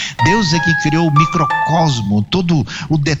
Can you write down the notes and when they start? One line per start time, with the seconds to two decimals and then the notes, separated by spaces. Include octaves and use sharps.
0.19 A#5
0.54 G#5
1.16 D6
1.50 A5